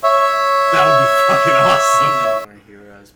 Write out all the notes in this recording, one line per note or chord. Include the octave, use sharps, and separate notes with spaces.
C#5 E5